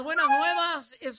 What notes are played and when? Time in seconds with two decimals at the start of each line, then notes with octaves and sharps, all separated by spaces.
0.16 F6
0.22 D6
0.28 G#5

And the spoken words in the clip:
buenas nuevas es